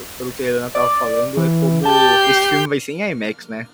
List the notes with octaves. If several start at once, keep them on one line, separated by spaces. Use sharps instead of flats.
D5
E3
G4 A5 G6
C7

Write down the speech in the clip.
pelo que a Helena tava falando, é como esse filme vai ser em IMAX, né?